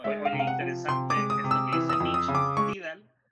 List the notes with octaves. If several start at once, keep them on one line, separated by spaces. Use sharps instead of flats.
G#3 E5
F5
C3
F5
F#5
F3
C3 C6
D6
G#3
D#6
C3
E6
E3 E6
E6
D#6
F2
D#6
C#3
D6
G#3 C#6